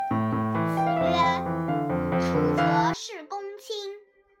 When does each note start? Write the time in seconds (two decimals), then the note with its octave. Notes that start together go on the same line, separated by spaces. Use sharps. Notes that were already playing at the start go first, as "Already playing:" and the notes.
Already playing: G5
0.11 A2
0.32 A2
0.55 E3
0.77 E3 G5
0.87 F5
0.96 F2 E5
1.06 F5
1.23 F2 G5
1.46 E3
1.68 D3 F5
1.90 F2
2.12 F2
2.35 D3
2.58 E3 F5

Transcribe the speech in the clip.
子曰。出则事公卿，